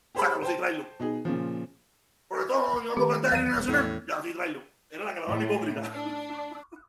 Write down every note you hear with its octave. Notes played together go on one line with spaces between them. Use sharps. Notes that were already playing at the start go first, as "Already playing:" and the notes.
G4 G#4 C5 C#5 A5 B5
C5 G5 A5
B2 D#4 G#4
A#2 C#3 F3
D#3 A3 G4
E2 F#3 F5 A#5 D#7
D#1 C4
E2 A2 C#4
A2
D4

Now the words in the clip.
Sácalo, sí, tráelo. Yo vamos a cantar el nacional. Ya, sí, tráelo. Era la caravana hipócrita.